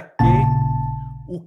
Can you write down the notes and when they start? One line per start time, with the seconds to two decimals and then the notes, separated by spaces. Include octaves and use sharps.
0.19 A1 A#2 C#3 A5